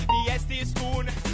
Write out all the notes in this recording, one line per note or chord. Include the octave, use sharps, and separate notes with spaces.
A#5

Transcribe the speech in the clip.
mi estis kun